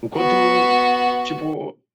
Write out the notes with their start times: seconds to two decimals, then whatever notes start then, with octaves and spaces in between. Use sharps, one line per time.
0.17 B3 F#4